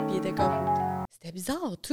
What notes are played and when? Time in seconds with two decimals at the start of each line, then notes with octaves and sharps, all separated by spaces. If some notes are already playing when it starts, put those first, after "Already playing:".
Already playing: D#3 A3 C#4
0.38 F#2 C#3 F#3 G#5
0.53 E5
0.67 G#5
0.80 F#5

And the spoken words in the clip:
Puis ils étaient comme, c'était bizarre.